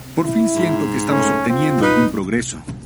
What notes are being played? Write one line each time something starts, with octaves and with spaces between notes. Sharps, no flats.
E4
G#2
A3 C#4
C4 F4
D#4 B4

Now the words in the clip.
por fin siento que estamos obteniendo algún progreso.